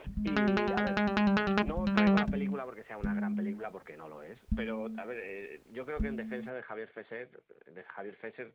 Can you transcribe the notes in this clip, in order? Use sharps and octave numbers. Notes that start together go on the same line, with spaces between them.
G3
G#3
G3
G#3
G3
G#3
G3
G#3
G3
G#3
G3
G#3
G3
G#3
G3
G#3
G3
G#3
G3
G#3
G3
G#3
G3
G#3
A3
A3